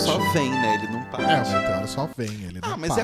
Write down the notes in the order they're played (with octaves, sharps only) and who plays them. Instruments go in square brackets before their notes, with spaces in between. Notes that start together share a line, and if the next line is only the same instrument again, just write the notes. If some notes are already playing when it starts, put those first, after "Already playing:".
Already playing: [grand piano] G2 E3 A3 D4 G4
[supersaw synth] B5
A5
[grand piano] A2 G3 C4 E4 [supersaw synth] G5
[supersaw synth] E5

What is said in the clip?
só vem, né? Ele não parte. É, o meteoro só vem, ele Ah, mas parte.